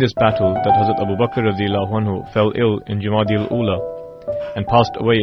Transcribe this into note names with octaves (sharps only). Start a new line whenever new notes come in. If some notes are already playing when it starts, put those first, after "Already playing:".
E5
E5
E5
F#5
G5
F#5
E5
D5
B4
D5
G5
F#5